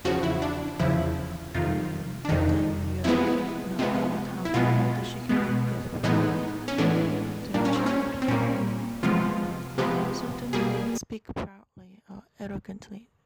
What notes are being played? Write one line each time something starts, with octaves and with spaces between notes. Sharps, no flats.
E2 C#3 F3 F#4
E4
D4
E2 C#3 F3 E4
F2 C3 D#3 F4
D4
F2 C3 D#3 D#4
C3 F3 G#3 B3 E4
C3 F3 G#3 B3
E4
B2 G#3 B3 F4
B2 G#3 B3
A2 E3 G#3 B3 D#4
C#4
A2 E3 G#3 B3 D4
A#2 G3 A#3 D4
C#4
C4
C#4
C4
A#2 G3 A#3 C#4
C3 F3 G#3 B3 F4
C3 F3 G#3 B3 G4
B2 G3 A#3 G#4